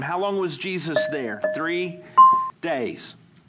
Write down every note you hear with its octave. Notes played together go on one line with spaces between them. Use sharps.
D#5
D#5
C6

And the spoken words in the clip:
How long was Jesus there? Three days.